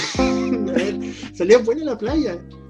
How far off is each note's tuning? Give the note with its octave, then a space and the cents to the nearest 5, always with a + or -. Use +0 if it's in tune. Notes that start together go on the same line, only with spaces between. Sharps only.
G#3 +0 C4 +0 F4 +0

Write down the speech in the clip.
a ver, salía buena la playa.